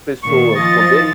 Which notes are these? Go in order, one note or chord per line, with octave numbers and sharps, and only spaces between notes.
A#2 D#3 C#6
F3 D#5 A6